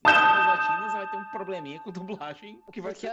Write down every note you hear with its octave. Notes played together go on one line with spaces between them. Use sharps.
A5 D#6 G6 E7